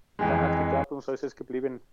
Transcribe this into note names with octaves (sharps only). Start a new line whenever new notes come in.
F2 E3 G#3